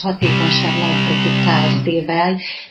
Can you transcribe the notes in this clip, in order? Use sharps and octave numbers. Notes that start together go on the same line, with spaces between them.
C3 G3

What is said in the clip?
Hatékonyság Non-Profit Kft-vel